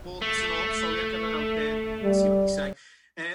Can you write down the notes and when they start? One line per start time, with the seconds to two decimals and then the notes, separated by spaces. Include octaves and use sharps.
0.22 A3
2.03 G3